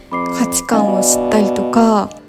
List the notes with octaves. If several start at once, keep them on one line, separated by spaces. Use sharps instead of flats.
F2 B5 D6 C7
D#1 D#5 F5 G#5
B2 D4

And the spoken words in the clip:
価値観を知ったりとか